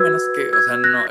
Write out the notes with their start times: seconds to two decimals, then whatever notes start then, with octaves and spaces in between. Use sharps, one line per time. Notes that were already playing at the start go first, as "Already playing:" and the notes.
Already playing: F#4 B4 E6 G#6
0.53 E6 G#6
0.84 F#6 A#6